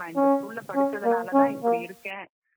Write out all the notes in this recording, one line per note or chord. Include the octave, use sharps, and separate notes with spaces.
C#4
C#4
A#3
C#4
A#3